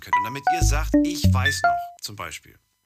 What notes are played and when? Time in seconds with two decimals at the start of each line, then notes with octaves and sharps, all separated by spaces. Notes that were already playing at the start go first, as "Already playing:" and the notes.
0.13 B5
0.47 F#5
0.62 G#1
0.94 D4
1.24 F#2
1.45 A6
1.64 F5